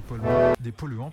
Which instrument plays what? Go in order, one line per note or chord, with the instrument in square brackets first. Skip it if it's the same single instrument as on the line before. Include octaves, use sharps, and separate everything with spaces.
[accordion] E2 B2 A3